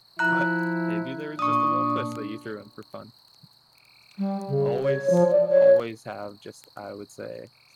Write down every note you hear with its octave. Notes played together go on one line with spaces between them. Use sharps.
F3 E4 A#5 F#6
A#2 D4 C#6 D#6
G3
C#3
C#5
F3
D5
C#5